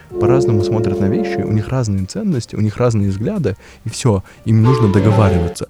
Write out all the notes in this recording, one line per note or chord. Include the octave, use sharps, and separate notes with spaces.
C#3 G3 A3 F4
D#4 F#4 A4 A5 C6 D6
F4 B5
D3 F#3 C#4 B4 C#5
G4 C5 C#5 G5 A5
G#3 F#4 G#4 A4 F5
A#4